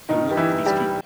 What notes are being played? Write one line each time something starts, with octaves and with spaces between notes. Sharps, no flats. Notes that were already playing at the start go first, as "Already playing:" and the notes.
G2 D#3 D#4
G4
E3 E4
E3
G3 G4